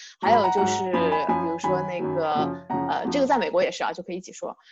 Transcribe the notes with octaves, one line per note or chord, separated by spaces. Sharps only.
G#2 F#3 A#5
B5
F#5 A#5
G#2 F#3 F#5 A#5
F#2 F3 B5
G#5 B5
F#2 F3 G#5 B5
F#2 D#3 F#3 G#5 B5
F#2 D#3 F#3
F#2 C#3 F3
F#2 C#3 F3 F#5 A#5
F2 F3
A#5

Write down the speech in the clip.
还有就是比如说那个。呃，这个在美国也是啊，就可以一起说。